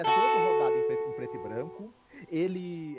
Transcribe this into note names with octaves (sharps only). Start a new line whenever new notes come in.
F#4 A4